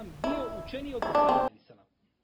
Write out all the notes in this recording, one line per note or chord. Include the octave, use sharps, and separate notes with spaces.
E4
E4
D4
C4